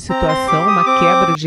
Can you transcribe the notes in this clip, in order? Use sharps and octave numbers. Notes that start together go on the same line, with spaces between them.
C4 A#5
C6
G4 D6
D#6
C4 D6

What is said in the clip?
situação, uma quebra de